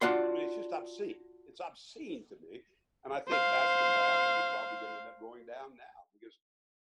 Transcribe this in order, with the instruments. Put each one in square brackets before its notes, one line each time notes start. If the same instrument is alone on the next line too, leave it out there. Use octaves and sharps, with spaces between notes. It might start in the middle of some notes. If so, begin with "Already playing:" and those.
[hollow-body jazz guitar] D4 F4 F#4 D5 F#5 C6
[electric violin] C5 F5